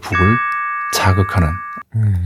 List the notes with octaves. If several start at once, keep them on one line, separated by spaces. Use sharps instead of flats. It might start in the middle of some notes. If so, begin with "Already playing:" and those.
D6 F#6 G#6 A#6 C#7 E7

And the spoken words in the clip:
북을 자극하는 음.